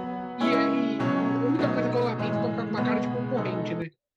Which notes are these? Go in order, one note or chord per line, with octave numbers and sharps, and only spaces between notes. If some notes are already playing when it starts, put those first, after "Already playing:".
Already playing: F#3 B3 F#4 B4
G#3 C#4 E4
B2 F#3 C#4
B2 F#3 A3 D#4
A2 E3 G#3
B2 G#3 B3
G#3 D#4 A4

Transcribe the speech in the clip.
e aí a única coisa que eu lamento é ficar com uma cara de concorrente, né?